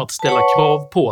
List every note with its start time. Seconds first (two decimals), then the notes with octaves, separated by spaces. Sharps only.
0.19 A5
0.22 B4
0.26 F#5
0.29 C#5
0.32 C#6